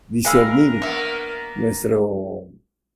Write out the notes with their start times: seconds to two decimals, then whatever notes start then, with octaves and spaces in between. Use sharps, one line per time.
0.25 G#3 D4 A#4 F5 G5 G#5 B5 E6
0.82 A#3 B3 E5 C#6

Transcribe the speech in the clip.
discernir nuestro